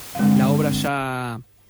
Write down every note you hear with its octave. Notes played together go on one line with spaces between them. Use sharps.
G2 D3 G#3 C4 F5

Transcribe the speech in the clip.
la obra ya,